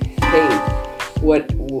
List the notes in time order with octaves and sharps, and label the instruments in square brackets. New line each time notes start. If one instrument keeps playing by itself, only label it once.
[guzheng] D4 G#4 C5 D5 A#5 B5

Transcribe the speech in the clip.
hey, what?